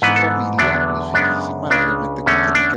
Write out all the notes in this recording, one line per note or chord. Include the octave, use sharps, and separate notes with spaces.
G#2 E3 B3 B4
A4
E2 D3 F#3 B3 D4
F#2 C#3 G#3 B3 D4
C#2 C#3 G#3 D4
E2 D3 A3 C#4
D4